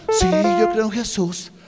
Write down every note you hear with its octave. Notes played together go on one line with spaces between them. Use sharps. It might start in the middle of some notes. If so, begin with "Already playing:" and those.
A4
F#4
D#4
F4